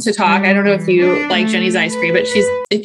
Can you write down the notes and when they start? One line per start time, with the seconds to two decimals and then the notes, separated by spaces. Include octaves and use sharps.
0.25 G3
0.62 E3
0.99 D4
1.34 A3
1.90 B4
2.30 B4